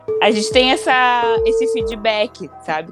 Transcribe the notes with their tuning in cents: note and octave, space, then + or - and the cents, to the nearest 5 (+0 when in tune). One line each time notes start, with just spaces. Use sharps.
A4 -15
A4 +40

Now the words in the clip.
a gente tem essa, esse feedback, sabe?